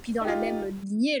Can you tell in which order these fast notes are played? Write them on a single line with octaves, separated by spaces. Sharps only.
D#4 G4 F4